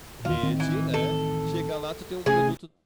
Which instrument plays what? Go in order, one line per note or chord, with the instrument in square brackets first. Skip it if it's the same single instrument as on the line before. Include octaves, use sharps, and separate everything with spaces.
[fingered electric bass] E2 D#3 E3 [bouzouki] F4
[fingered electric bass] A1 D#3 C4
[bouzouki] E3
A4
[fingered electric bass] C3 A3 C#4 [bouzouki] G#4 G#5